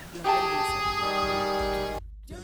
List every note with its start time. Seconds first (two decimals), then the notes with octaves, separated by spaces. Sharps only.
0.24 G4 G#4 G5 A5 D#6
1.01 D#3 G3